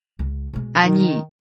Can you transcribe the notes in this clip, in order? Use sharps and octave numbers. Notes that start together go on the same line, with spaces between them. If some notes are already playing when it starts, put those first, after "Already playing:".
C#2 C#3
B2 G#3
D#3